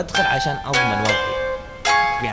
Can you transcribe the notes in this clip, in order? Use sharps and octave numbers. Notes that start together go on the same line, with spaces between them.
G5 A5
B3 C#4 G#5
C5 D5
G#4 F5 G#5 C#6